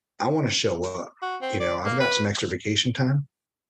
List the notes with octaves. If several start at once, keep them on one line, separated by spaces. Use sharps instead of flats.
F#4
C4
D5
A#3
B4